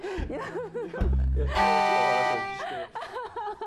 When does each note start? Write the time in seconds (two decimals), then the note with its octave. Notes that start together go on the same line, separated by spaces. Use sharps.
0.18 E3 A3
1.01 D#1 C2
1.55 G3 G4 D#5 F#5 A5 B5